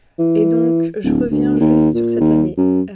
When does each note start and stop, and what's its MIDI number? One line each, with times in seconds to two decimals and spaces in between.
0.19 0.86 52
1.04 1.22 26
1.31 1.58 38
1.60 1.89 39
1.95 2.18 46
2.20 2.44 39
2.57 2.81 42